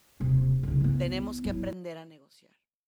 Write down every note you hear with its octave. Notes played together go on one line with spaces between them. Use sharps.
D#1 C3
C2 C#3
E3 B3
F#3 E4